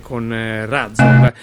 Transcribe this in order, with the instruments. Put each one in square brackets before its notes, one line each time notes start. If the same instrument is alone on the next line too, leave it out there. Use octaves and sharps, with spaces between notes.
[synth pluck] C3 [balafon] A3 D#5 G#5